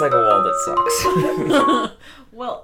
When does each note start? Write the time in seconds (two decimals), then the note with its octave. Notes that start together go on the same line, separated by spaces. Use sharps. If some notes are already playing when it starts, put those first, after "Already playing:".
Already playing: F4 C#5 D#6
0.11 C#5 E6
0.30 F4 D#6
0.48 C#5
0.67 F4
0.77 C6
0.86 A#4
1.04 F#4 C6
1.22 D#4
1.41 A#4
1.59 D#4 C#6